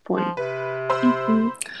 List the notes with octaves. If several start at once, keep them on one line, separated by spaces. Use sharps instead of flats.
F3
C3 B4
C5 B5 E6